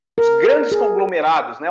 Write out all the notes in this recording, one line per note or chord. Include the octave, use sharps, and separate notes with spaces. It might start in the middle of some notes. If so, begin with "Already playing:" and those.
A#4
G#4